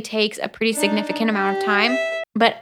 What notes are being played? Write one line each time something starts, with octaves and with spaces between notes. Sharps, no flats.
D4 D#4
G4
E5